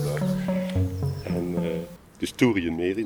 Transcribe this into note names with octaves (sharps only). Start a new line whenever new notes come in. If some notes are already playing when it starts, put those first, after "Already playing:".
Already playing: D3 B4
F#3
F#3
F#2
C#3
F3
F3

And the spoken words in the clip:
Maar... En, uh, dus Toeri en Meri.